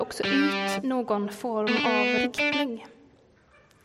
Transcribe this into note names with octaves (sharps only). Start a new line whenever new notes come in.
G3
B3
D4
B3
D4
D4